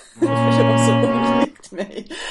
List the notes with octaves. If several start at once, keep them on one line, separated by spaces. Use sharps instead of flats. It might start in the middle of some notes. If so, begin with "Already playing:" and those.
A#2 A#3 C#4
B2 A#3 C#4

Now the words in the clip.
för det var så olikt mig